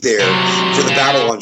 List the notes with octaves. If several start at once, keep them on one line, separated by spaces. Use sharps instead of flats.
C3 F#3
C#3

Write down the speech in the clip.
there for the Babble-On